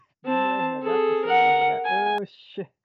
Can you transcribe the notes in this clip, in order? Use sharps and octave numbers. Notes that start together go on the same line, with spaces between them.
C4 A5
G#4 A4
A#4 F#5
G#5